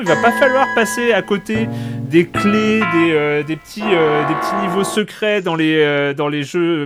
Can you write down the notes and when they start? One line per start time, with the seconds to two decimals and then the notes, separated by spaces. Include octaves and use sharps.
0.06 A2 B3 C4 B5 G#6
1.55 A#2 C#3
2.35 C#2 A2 E5
2.82 E4 F4
3.82 A1 A#2 E3 A3 F4 F#4